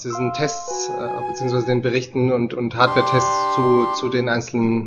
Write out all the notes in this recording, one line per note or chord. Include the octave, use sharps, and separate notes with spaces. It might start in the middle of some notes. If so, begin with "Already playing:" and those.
F5 C6 E6
F#4 B4 G#5
D4 G4 C6